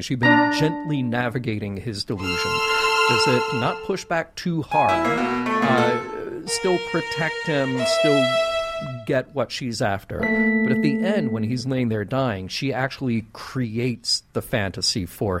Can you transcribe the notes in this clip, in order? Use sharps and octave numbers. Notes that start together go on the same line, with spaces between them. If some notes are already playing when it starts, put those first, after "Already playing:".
D4 A#5
A4 C6 E6 F6
G#5
E4
A#3
B2
A3
A#2
A4
A#4
E5
A3 A#3 A4 B6